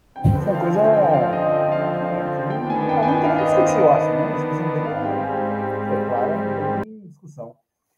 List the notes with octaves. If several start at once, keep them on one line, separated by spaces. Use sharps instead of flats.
D3 F3 C4 G5
B4
F5
G#5
G5
G5
F5
D#5
D#5
F5
D#3 B3 D4 G5
G#5
G5
G#5
G5
F5
D#5
C5
D#5
G#2 G3 C4 F5
G5
G#5
G5